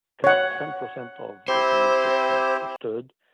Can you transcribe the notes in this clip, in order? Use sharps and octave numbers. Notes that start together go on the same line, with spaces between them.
C#5 F#5
C4 E4 G4 C5